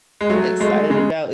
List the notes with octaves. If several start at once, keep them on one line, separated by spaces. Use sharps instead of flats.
G#3
F#3 A3
G#3 A3
C#3 G#3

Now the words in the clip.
excited about.